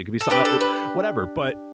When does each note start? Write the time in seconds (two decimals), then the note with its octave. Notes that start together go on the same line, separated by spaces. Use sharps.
0.21 A4
0.30 D4 G4 B4
0.45 A4
0.61 B4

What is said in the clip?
It could be something, else, whatever. But